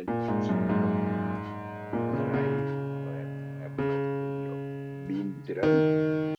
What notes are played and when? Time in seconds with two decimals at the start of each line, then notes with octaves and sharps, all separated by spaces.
0.08 A#2
0.28 G#2
0.49 F#2
0.69 G#2
1.93 A#2
2.13 C#3
2.34 C#3
3.78 C#3
5.63 D#3